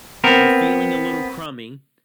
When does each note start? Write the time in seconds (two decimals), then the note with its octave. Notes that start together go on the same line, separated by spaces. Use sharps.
0.24 B3 C4 A#4